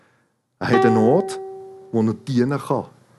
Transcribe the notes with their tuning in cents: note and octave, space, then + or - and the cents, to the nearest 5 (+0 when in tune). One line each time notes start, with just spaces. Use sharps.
G4 -35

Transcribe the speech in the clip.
Er hat einen Ort, wo er dienen kann.